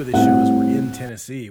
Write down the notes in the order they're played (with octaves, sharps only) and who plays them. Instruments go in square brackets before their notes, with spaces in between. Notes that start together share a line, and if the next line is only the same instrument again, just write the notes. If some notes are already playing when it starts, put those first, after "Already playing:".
[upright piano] A2 G3 C4 F#5